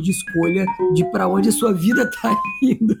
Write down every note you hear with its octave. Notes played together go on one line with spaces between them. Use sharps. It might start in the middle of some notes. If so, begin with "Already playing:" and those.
D#7
G#6
D7
A#5
F#4
F5
G5
D4
E6
F#6
C6
D#7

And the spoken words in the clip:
de escolha de para onde a sua vida tá indo.